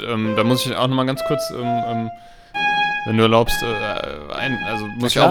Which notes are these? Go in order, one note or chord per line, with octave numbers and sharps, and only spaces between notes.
C5
E5
F5
G#5
G#5
G#5